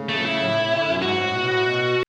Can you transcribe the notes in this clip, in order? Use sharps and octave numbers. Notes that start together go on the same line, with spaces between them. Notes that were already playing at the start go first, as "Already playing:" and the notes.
Already playing: C#3
A3
E4
A2
F#2
G#2 F#4
A2
B2
A2
B2